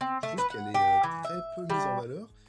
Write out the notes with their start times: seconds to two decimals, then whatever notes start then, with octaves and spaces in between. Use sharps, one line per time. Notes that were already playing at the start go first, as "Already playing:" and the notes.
0.01 C4
0.23 A3
0.38 B4
0.50 F#5
0.74 G4
1.03 E3
1.24 E5
1.70 G3